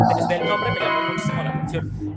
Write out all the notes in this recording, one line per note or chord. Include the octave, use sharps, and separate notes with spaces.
B3 C6 F#6 C#7
F#3 E4 D#5 E6 D#7
D#2 C4